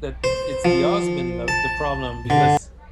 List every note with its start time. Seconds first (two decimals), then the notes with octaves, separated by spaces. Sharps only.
0.24 C5
0.65 F3
1.48 A5
2.30 D3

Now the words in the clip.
that it's the husband the, the problem because